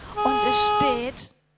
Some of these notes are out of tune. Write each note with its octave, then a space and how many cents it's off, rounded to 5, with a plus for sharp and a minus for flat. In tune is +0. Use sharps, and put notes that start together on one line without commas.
G#4 +15